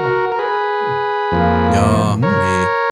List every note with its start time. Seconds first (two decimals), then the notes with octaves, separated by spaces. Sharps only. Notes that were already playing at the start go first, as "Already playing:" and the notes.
Already playing: F#4 A#4
0.32 A#4
0.39 G#4 B4
1.31 F2 F3 A#3
2.23 A#4 C#5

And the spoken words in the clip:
Joo, Mm. mm. niin.